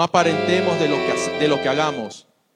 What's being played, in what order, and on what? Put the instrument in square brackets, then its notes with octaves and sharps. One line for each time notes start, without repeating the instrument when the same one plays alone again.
[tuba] G#2 [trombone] F#3 [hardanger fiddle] E4 G4 [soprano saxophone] F5
[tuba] F2 [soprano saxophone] F#4
[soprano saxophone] G5